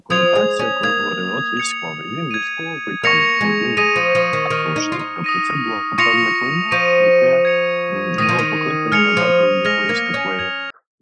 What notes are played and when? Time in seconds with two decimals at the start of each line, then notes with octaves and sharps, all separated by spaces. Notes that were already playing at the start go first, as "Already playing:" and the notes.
0.10 F3 D#6 G#6 F7
0.35 G#3
0.59 C#4
0.83 A#3 D#6 G#6 F7
1.57 G#6 C#7 F7
2.31 G#6 D#7
3.03 A#3 C#6 A#6 C#7 F7
3.41 G#3
3.77 G#3 D#6 A#6 D#7
3.96 F3
4.15 F3
4.33 D#3
4.50 D#3 F6 A#6 D#7
4.76 D#4
4.92 F4
4.99 D#4
5.24 D#6 A#6 D#7
5.98 F4 C#6 A#6 C#7 F7
6.71 F3 C#6 A#6 D#7
7.45 G#6 C#7 F7
8.18 D#3 D#6 A#6 D#7
8.29 F3
8.39 D#3
8.92 G#3 F6 C#7 F7
9.17 F3
9.65 G#3 F6 A#6 F7
9.89 A#3
10.14 C#4
10.39 G#6 F7